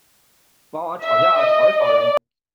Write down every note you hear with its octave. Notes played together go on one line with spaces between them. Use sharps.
E5
D#5
D5